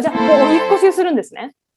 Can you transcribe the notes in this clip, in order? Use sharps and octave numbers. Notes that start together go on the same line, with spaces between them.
C4 E4 A4 C5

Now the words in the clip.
じゃあ、もうお引越しするんですね。